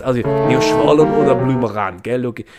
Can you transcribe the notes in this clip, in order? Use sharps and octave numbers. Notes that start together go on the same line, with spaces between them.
C#3 A3
D#3
D#3
D3
G3 A#3
F#3
C3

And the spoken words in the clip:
Also, hier Schwollen oder Blümerand, gell, Luki?